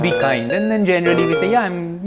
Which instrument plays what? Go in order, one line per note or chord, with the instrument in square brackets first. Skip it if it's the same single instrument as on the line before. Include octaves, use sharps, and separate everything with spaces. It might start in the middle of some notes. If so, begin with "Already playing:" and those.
Already playing: [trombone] A#2
[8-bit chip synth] B4
C#5
C#5
[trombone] B2 [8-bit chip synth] A#4
[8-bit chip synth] G4
[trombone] C#3 [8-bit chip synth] A#4